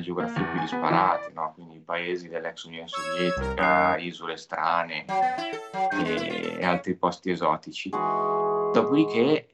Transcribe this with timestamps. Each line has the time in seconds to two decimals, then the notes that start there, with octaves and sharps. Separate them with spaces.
0.20 A#3
0.36 E2
0.58 G#5
0.72 B3
0.90 E3
1.12 D5
2.92 C#5 E6 G#6
3.36 C2 A#4
3.59 F#2 D#6 F#6 C7
5.09 F#3
5.22 B3
5.38 E4
5.53 A4
5.73 F#3
5.91 F#2
6.05 G#3
6.17 E4
6.30 F4
6.43 A4
6.61 C#4
7.93 E3 G#3 F#4 G#4